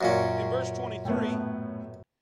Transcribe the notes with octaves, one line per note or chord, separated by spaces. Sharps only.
F#2 A#2 C#4
A2 A3 B3